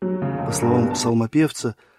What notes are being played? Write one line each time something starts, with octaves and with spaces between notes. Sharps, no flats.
F#3
C#3
F2
A#4
G2
B2
A5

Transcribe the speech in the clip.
По словам псалмопевца,